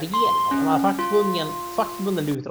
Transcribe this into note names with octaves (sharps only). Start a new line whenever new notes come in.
C6
C#4
F4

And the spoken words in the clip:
regeringen. Jag menar, fackförbunden, fackförbunden lutar